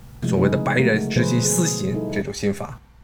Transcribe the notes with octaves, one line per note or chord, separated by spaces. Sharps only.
C3 F3 G#3 A3 E4
C#3 G#3 D#4 G#4 B4
F#3 G#3 A3 F#4 A#4
B2 D3 F3 G#4 B4 C5
G#4
G3 D#4 E4 A4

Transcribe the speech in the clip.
所谓的白人执行私刑这种刑法，